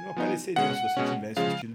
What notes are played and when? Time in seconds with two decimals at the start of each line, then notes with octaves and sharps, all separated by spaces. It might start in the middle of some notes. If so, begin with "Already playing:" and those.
Already playing: G#5
0.16 F3 B3 D#4
0.56 B2 G#3 C#4 F#5
0.97 B2 G#3 C#4
1.37 C#3 F3 G#3 F5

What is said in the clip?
não apareceriam se você tivesse o estilo